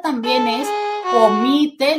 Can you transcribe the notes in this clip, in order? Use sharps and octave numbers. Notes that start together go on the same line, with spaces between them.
A4
G#4
F#4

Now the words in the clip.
también es omite